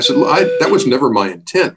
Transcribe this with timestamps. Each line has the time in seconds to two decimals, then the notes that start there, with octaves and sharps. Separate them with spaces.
0.04 B4
0.35 B4
0.66 G4